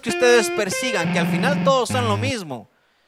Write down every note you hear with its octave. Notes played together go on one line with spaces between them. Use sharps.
F4
C5
F3 G3
G#2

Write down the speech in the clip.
que ustedes persigan, que al final todos son lo mismo.